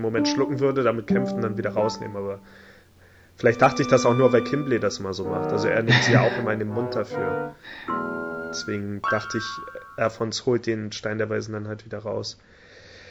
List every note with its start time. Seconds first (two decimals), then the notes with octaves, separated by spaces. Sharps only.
0.18 D4
1.10 G3
1.78 A4
3.43 B3 D6
5.23 D#3 F#3 B3 G4 A#4
5.95 B2 G3
6.67 G#2 B2
7.10 D3 A#3 B3 A#4 B4
7.88 E2 B2 F#3 A3 C6 E6 F6
8.29 E3 A#3
9.04 C#6 E6 F6 G6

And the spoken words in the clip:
Moment schlucken würde, damit kämpfen, dann wieder rausnehmen, aber vielleicht dachte ich das auch nur, weil Kimbley das mal so macht. Also er nimmt sie ja auch immer in den Mund dafür. Deswegen dachte ich, Erfons holt den Stein der Weisen dann halt wieder raus.